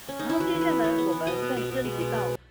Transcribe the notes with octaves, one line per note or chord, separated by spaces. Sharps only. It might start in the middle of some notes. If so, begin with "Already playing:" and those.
C#4
D#4
E4
E3 F#4
E3
B4
B3
B3 C#5
B3
E3
B2 D#5
B3
B2
B2
G#3
B2
B3